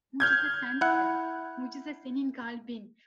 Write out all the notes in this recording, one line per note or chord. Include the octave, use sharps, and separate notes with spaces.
F6 G6 G#6
E4 F#5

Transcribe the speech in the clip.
Mucize sensin. Mucize senin kalbin.